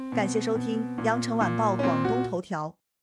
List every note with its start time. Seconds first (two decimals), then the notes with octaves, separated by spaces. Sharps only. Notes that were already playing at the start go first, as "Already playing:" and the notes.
Already playing: C4
0.12 B2
0.55 B2
0.98 A#2
1.41 A#2
1.79 C#4
1.83 A#2 C4
2.05 F#4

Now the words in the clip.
感谢收听羊城晚报广东头条，